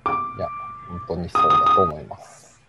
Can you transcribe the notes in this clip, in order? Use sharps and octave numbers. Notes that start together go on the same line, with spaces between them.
D6
D#6
D#6
D#6